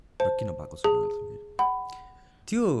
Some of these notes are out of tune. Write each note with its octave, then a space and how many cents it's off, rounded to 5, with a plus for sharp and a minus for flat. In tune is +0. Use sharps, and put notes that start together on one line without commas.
C5 +0 A5 +0
G#4 +0 A5 +25
F#5 +20 B5 +15